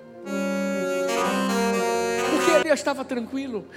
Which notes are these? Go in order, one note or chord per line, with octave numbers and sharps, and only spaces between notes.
G3 C#4
F#3
A#3
B3
G3 C4
A#3
F#3 A#3
B3
C4
B3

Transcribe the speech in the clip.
Porque Elias estava tranquilo.